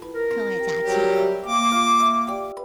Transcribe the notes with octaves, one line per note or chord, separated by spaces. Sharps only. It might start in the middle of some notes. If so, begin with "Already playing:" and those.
A#4
F#3 G3 G4
A#3 D6